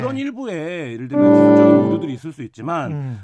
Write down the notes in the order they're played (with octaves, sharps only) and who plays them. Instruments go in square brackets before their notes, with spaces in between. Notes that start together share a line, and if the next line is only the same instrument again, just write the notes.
[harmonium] A2 G3 [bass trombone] D4